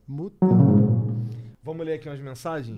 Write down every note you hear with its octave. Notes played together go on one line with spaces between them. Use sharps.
F#3
A#2
C#3
G#2
A#2